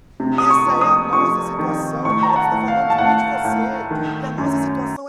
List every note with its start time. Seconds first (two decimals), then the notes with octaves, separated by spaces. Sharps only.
0.20 C3
0.38 D#6
0.50 C#6
0.66 F2
0.81 D#6
1.13 F2 C#6
1.59 D#3
2.05 A2 C#6
2.23 A#5
2.29 A5
2.36 F#5
2.51 A2
2.68 F5
2.90 A5
2.98 A2 F#5
3.45 A2
3.91 D#3
4.38 F#2